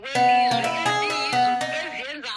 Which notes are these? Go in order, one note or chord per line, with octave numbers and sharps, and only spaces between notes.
B3
A#3
E4
G#4
E5
B3
D#4